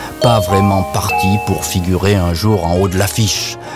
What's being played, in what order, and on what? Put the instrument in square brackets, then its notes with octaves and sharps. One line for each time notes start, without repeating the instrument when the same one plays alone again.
[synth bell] D#5
[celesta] G5 C6 D7
[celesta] A#4 F#5 G#5 [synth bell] E7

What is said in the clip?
Pas vraiment parti pour figurer un jour en haut de l'affiche.